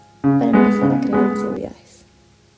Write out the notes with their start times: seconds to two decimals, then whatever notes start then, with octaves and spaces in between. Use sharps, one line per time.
0.24 C#3
0.53 G#3 B3
0.82 C#3
1.13 G#3 B3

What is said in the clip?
para empezar a crear inseguridades.